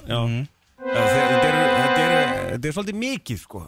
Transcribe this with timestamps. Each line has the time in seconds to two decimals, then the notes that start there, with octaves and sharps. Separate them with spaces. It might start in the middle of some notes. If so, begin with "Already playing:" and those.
0.80 B3 C4 B4 C5